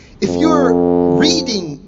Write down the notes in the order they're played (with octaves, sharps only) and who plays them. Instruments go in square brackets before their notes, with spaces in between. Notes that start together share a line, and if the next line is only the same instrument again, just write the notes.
[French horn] F2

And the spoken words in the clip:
if you're reading